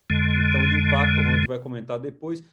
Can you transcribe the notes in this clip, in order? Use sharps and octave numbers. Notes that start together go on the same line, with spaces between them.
F2 D3 G#3